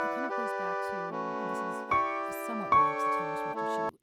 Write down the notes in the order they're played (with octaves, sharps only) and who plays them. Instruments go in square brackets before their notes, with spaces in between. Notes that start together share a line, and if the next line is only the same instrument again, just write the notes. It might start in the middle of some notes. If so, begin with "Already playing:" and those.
Already playing: [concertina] E4 B4 D5 F#5
G4 B4 D5
A3 C#4 F#4 B4
[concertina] E4 G4 D5 G5 [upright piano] C#6
[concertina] D4 A4 C#5 G5 [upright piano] C#6
[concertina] A3 E4 A4 C#5